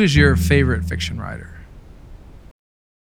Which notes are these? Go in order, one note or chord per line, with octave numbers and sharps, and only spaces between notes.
E2 F#3